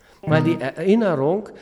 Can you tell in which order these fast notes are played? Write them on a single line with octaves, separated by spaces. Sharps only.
G3 D#3 B2 D#4 F#3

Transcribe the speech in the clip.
weil die Erinnerung